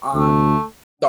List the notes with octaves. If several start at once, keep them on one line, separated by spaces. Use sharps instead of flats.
D2 A3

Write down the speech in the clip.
on the